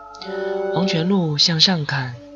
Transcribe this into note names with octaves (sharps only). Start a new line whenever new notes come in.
F#3 G3 F#5